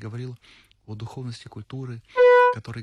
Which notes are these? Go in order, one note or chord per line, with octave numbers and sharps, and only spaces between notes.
B4